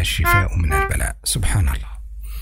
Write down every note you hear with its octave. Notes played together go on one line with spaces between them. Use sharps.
F4
G4